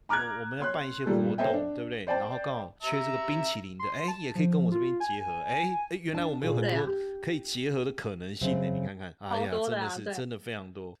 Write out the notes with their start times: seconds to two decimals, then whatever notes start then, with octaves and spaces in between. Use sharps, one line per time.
0.09 A#5 D6 F6 F#6 G#6
0.60 C#5 C6 F#6
1.06 A#2 D#3 G3 A3 A4
1.38 A4 C5 C#5 D#5 E5 G5
1.53 D4
2.07 C5 D5 G5 A5
2.83 E5 A#5 E6
3.79 C6
4.08 A5
4.35 F3
4.72 F4
5.00 G#5
6.13 D4 A5
6.43 A#2 F4 G#4
6.85 G4
8.41 F#2 C#3 C4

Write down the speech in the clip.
我我们要办一些活动，对不对？然后刚好缺这个冰淇淋的，哎，也可以跟我这边结合，哎哎，原来我们有很多可以结合的可能性呢。你看看，哎呀，真的是啊真的非常多。